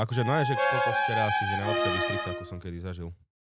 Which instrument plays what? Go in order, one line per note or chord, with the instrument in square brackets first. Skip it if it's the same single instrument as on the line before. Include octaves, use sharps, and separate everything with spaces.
[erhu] G#5
[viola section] C5 C#5 F5
G5
F4 D#5